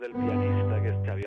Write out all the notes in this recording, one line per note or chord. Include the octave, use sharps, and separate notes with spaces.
G1 G2 B3